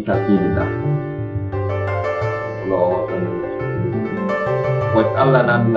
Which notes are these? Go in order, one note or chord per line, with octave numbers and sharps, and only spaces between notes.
A2 D4 G4
D4 G4
F2
G2 F4 A4
A2
C3
D3 D4 G4
A2
G2
G2 G4 C5
A4 D5
C5 F5
A4 D5
A2 A4 D5
G4 C5
F4 A4
D4 G4
G4 C5
C3 F4 A4
A2
A3 G4
A4
G3
C5
A4 D5
C3 G4 C5
C3 A4 D5
A2 A4 D5
G2
A2 G4 C5
F4 A4
D3
F4
G3
F4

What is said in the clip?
sabilillah. Kalau wacan ini seperti ini dulu. Wat Allah nabi